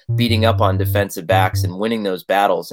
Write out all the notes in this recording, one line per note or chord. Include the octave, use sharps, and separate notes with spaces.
A#2
G2
G#2
G2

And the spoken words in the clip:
beating up on defensive backs and winning those battles.